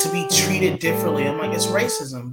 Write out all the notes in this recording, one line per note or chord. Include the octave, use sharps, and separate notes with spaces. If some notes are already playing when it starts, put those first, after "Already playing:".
Already playing: G4
G2 D#3 F#3
A2 G3 A4
A2 G3